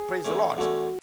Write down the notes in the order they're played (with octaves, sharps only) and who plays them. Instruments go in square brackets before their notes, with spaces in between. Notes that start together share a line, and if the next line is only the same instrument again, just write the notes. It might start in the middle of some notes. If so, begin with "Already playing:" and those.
Already playing: [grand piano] G#4
[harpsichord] E2 D3 A3 C#4
[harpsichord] E2 D3 A3 C#4 [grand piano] F#4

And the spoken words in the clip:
Praise the Lord.